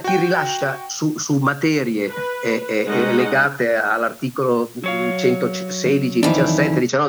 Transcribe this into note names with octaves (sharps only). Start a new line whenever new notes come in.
F#4 G5
B4
G3 G#3 C#4 D#4 D#5 F#5
F#3 C#5 F5
F2 D#3 E3 D4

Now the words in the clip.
ti rilascia su, su materie eh, eh, legate all'articolo 116, 17, 19